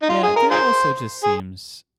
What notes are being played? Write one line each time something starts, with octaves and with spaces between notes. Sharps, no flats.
D#4
F4
G#4
A#4
F4 G#4 C5
G#4